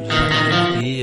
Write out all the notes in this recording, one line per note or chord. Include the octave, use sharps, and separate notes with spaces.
D#3
D#3
F3